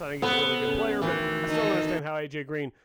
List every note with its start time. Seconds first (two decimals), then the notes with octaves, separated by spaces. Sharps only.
0.22 B3 A4 C5
0.67 C#3
1.02 D2 D#3 E3
1.49 D#4 A4